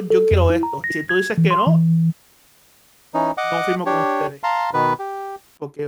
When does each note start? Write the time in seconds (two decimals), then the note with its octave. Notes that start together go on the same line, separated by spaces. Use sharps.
0.10 A4
0.31 F2
0.50 E4
0.63 A#5
0.84 A#6
1.09 G#6
1.38 E3
1.51 C6
1.67 E3
3.14 E3 C#4 D#4
3.37 D#5 F#5 D6
3.86 D4 G4 C#5
4.44 F5 A5 A#5 C6
4.74 B2 D#3 B3 B4
4.99 G4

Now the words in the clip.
yo quiero esto. Y si tú dices que no, no firmo con ustedes. Porque